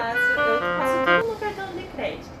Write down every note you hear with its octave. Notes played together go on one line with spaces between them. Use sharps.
B4
D4
F3
C4
F3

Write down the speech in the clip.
faço, eu passo tudo no cartão de crédito.